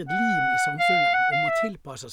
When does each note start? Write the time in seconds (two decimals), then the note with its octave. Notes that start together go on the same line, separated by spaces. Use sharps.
0.09 F#5
0.79 F5
1.14 F#5
1.32 F5
1.48 E5